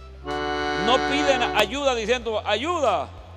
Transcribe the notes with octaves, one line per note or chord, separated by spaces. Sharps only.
D3 F#4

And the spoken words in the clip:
no piden ayuda diciendo, ayuda,